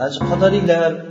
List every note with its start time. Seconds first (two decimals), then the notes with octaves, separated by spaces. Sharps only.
0.21 C#2